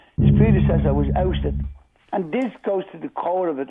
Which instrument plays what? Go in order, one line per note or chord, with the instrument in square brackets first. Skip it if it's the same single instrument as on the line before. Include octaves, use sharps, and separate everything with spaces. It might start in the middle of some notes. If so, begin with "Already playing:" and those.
[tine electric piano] G1 C#2